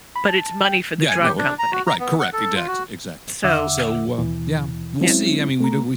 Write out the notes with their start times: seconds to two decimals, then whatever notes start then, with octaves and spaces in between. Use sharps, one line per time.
0.16 B5
0.29 A5
0.65 G5
1.09 G#5
1.22 G4
1.38 D4
1.59 A#5
1.72 F#4
1.87 A#5
2.00 B3
2.20 F#5
2.33 A4
2.55 F4
2.67 F#4
3.44 E2 D3 E5 F#5 D6 E6
4.18 D#2 B2 E3
5.01 F#3 G#3 C4 C#4 E4
5.61 A3 A#5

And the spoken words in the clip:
but it's money for the Yeah, drug no, company. Right, correct, exactly, exactly. So, So uh, yeah, we'll Yeah. see. I mean, we do, we